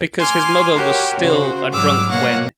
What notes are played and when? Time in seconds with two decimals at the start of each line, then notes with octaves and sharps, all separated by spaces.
0.19 G#5 C6 D6 F6
0.75 F#4 G4 A#4 C#5
1.20 C#3 F#4 C5
1.71 G#2 F#3 G3 D6 E6 F6
2.11 B2 A#3 C#5 F#5 C#6 A#6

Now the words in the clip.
because his mother was still a drunk when